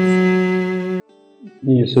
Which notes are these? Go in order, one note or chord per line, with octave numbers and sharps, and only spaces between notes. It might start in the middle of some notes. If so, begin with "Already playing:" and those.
Already playing: F#3